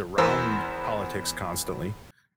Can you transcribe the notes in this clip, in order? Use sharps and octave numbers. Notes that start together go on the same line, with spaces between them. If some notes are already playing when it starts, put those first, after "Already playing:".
E2 E3 B3 A#4 C5 E6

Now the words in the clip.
around politics constantly.